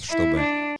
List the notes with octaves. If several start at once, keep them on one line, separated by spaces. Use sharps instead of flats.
E4
D4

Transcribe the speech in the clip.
чтобы